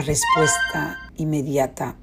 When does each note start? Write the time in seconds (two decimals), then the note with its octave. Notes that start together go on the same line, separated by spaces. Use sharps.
0.22 A#5
0.29 C6
0.35 F5
0.42 G6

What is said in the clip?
respuesta inmediata